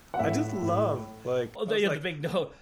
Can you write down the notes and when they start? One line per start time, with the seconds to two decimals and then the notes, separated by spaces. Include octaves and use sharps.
0.14 F#5
0.19 A2 E5
0.63 A2